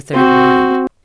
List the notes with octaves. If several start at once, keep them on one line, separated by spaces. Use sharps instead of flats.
C4 F#4